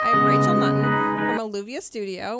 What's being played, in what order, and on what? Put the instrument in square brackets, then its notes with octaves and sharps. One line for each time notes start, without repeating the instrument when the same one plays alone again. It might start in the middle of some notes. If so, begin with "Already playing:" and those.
Already playing: [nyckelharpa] D#5
[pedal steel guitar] C#3 G#3 B3
C#3 G#3 B3
G#3 D#4 B4
G#3 D#4 B4